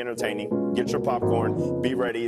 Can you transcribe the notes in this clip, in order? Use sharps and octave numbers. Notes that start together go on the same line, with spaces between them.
B2 A#3 D#4 G#4 B4
B2 G#3 C#4 F4 B4
C#2 B2 A#3
G#1 G#2 F#3 A#3
F2 C#3 F3 B3 D#4
F#3 C#4